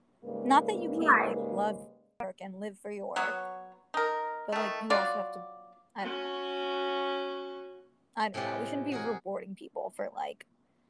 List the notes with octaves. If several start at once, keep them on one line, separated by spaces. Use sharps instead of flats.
G#2 C#3 G3 G#3 A#3 B4
F#3 B3 C#5
D#4 A#4
D#3 A3
F#3 F4 F#4 D5
C#4 F#4
A2 C3 G#3 F4 G4 B4
F#4 G#4 A#4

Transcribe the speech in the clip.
not that you can't like, love work and live for your work, but like you also have to. I don't know. I don't know. We shouldn't be rewarding people for like